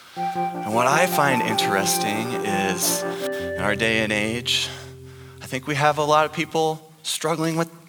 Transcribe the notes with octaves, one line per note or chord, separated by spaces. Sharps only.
F3 G5
F3 G5
D4 G5
G4 F5
F3 G5
F3 G5
D4 A5
G4 G5 A5
F3
F3
D4
G4
F3 G5
F3
D4 D5 F5
G4
C4 D5
F2
C3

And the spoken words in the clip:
And what I find interesting is in our day and age, I think we have a lot of people struggling with,